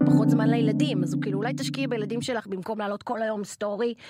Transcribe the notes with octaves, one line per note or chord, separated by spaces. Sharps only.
D3 F3 B3 C4 D4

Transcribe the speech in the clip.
פחות זמן לילדים אז כאילו אולי תשקיעי בילדים שלך במקום לעלות כל היום סטורי